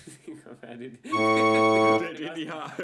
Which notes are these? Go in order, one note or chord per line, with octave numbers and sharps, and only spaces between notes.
A2 C#6